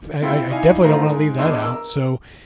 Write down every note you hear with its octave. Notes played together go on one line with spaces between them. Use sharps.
C3 E4 F4 G5 C6 E6
D#4 E4 D5 D#5 F5 G#5
A2 D#3 A3 F4 C5 A#5
G#2
E2 D4 D#5 C6 E6
A#4 E6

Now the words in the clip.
I, I I definitely don't want to leave that out. So